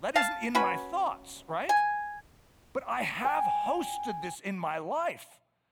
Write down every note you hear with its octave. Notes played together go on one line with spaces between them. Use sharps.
F5 A5
C#4 F#4 B4 B5
G#5
G5 G#5